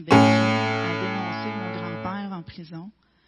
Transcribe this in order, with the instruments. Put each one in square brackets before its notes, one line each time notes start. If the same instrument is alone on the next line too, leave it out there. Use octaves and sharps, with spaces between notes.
[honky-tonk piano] A2 C#4